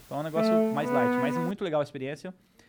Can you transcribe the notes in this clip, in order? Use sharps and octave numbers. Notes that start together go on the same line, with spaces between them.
A3
B3